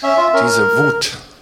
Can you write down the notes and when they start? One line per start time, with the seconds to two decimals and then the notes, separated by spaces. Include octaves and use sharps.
0.03 C#4 E5
0.18 F4 E5
0.33 C#4 A#4